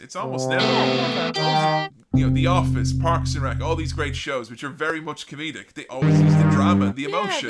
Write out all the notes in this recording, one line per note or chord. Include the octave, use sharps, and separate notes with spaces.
C3
A3 B3
D#3 G4
E1 C3 C4
G2 D#3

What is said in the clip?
It's almost never. Yeah, never. It's always, a, you know, The Office, Parks and Rec, all these great shows, which are very much comedic. They always use the drama and the emotion.